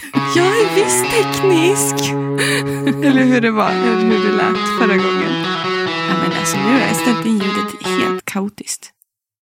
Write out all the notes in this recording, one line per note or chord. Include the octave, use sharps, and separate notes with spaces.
C#3
C#3
E3
B2
C#3
F#3
F#3
G#3
F#3
F#3
E3
F#3
E3
F#3
E3
E3
C#3
E3
E3
G#3
F#3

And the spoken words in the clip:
Jag är visst teknisk. eller hur det var, eller hur det lät förra gången. Ja, men alltså nu har jag ställt in ljudet helt kaotiskt.